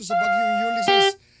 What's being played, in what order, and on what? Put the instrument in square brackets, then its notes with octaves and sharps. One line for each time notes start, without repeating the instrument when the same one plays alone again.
[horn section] F5
[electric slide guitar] G4